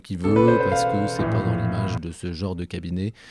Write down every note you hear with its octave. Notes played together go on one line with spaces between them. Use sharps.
E1 E2 C#3 A4
B4
C5
C5
F5
A#1 A2 E3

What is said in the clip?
qui veut, parce que c'est pas dans l'image de ce genre de cabinet